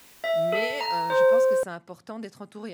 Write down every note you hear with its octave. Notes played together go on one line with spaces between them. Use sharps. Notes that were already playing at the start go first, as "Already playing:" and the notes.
E5
A4
A#5
C5